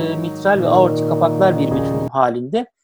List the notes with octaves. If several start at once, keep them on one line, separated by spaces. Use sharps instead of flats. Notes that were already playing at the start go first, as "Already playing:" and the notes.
Already playing: G#2 D#3 F#3 D#4
A#2 D#3
D#2 C#3 F#3 D#4 G#4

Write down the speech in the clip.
mitral ve aortik kapaklar bir bütün halinde